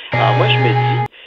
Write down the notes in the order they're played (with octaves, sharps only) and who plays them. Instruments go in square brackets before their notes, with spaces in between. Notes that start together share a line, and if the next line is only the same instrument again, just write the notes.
[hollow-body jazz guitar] B2 D5 [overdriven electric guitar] G#4 A#4 [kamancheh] G#5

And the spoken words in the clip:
Alors, moi, je me dis